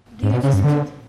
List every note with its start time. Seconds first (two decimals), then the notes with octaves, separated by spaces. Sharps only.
0.23 G#2
0.33 B2
0.43 C#3
0.54 G2
0.64 D3